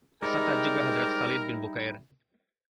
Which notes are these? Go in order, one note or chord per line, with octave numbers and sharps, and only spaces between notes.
G3 G#3 D#4 E4 A#4 C5 D5 G5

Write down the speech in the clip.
serta juga Hadrat Khalid bin Bukair.